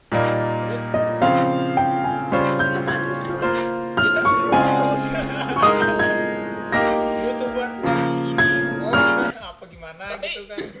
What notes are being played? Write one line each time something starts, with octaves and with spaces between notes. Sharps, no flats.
A#2 G3 A#3 D#4
D#5
C#3 F3 C4 F5
G5
G#5
C#3 G3 C#4 F4 C5 C6
G6
G#6
A#3 F4 C5
F6
C#6
C#3 G#3 C4 F4 G#4 G#5
C#6
G#3 D#4 A#4 D#6
G6
G#6
A#3 D#4 G4 A#4 A#6
C#3 F3 A#3
G#6
G3 A#3 C#4 F4 G#4 F6